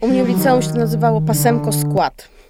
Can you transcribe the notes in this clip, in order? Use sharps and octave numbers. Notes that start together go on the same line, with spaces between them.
G3
F#3
D#3
D3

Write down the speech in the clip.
U mnie w liceum się to nazywało pasemko skład.